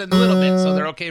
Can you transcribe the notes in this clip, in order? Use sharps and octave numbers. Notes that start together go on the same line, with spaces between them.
F#3